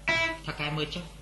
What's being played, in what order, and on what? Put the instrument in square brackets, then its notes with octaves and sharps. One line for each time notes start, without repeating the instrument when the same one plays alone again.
[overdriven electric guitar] E4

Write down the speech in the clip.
ថាកែមើលចុះ